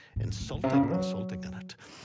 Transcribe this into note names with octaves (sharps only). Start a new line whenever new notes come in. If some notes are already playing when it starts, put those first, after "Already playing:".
A2
F#2
A2
A2
C3
C#3
A#2
F#3